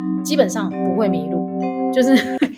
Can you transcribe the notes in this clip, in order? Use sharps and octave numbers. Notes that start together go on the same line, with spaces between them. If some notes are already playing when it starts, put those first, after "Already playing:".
Already playing: F#3 C4 D#4
F#3 C4 G4 D5 F#5
C4 G4 C5 F#5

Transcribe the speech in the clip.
基本上不会迷路。就是